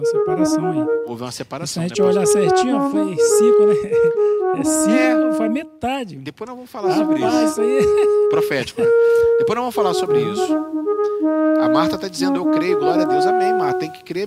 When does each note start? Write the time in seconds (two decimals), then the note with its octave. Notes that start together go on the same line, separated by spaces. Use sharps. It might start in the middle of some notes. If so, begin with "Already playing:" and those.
0.01 A#4
0.14 G#4
0.26 F#4
0.38 D#4
0.50 D#4
0.62 F#4
0.74 D#4
0.86 A#4
1.96 G#4
2.21 G#4
2.44 F#4
2.70 C#4
2.93 D#4
3.17 A#4
3.30 G#4
3.90 A#4
4.15 G#4
4.39 F#4
4.57 C#4
4.64 D#4
6.83 F#4
6.95 D#4
7.07 D#4
7.20 F#4
7.31 D#4
7.56 G#4
8.77 A#4
9.75 G#4
9.91 F#4
10.07 G#4
10.23 G#4
10.36 F#4
10.48 D#4
10.72 D#4
10.85 G#4
10.96 G#4
11.20 D#4
12.18 C#4
12.42 D#4
12.67 G#4
12.81 F#4
12.94 D#4
13.07 F#4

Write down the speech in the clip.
uma separação aí. Houve uma separação. se a gente né, olhar certinho, foi cinco, né? É cinco, é. foi metade. Depois nós vamos falar Rapaz, sobre isso. isso aí é... Profético, né? Depois nós vamos falar sobre uhum. isso. A Marta está dizendo, eu creio, glória a Deus, amém, Marta. Tem que crer